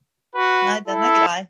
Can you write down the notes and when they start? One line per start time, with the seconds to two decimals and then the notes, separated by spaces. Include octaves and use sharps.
0.34 F#4 B4
0.87 E4 A4